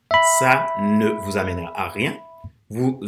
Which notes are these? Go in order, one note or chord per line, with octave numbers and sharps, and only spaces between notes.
E5 B5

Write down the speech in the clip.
Ça ne vous amènera à rien. Vous